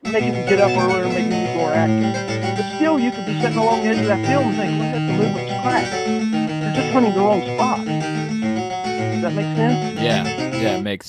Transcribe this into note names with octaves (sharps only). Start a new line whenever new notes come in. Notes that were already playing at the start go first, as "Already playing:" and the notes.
A3 E5
B2
B2
F#3 F#5
G5
B2
A5
A3 G5
A3 F#5
B2
E5
A3
F#3 D#5
B2
F#3
A2
A2
G3
G3 C5
A2 A4
G3 F#4
G3 G4
G3
G3
G3
G3
D#3
A3 F#4
E4
A3
F#4
F#3 G4
A3
D#4
A2
E4
A2
D#3 G4
D#3
A3
D#3
D#3
D#3
B2
G3
B2
G3
B2
E4
G3 F#4
G4
F#3 A4
A3
A3
D#3
D#3
D#3
B2 A4
B2
G3
B2
B2
B2
A3 A4
A3
D#3
D#3 G4
A3
A3
A2
F#3
F#3
A3 F#4
A2
A3
D#3
D#3
D#3
F#3
A3
D#3
A3 G4
F#3 A4
C3 D#4
C3 E4
F#3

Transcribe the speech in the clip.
making him get up earlier, making him be more active. But still, you could be sitting along the edge of that field and think, well, heck, the movement was crap. You're just hunting the wrong spot. Does that make sense? Yeah, yeah, it makes